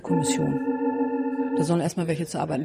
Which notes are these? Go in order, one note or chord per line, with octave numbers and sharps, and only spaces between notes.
C4 C#4 A#4 A5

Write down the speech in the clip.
Kommission. Da sollen erstmal welche zu arbeiten.